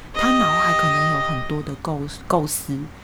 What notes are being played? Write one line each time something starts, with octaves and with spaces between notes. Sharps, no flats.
G4 D#5